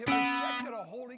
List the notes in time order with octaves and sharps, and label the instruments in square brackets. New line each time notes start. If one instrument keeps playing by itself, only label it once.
[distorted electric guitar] B3 [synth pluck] C#4 [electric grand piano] F#5 E6 D7